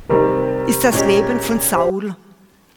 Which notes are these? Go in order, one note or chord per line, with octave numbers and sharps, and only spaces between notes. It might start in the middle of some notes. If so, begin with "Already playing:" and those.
C3 D#3 G3 C4 A#4
A#2 G#3 C#4 G4
G4 C5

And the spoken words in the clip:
ist das Leben von Saul.